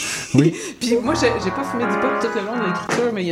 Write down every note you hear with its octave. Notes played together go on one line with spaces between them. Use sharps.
D#2 A#2
A2 F#3
G3 G#3 C#4 F4 G#4 D5
G#4 B4
F3 G#3 F#4 F6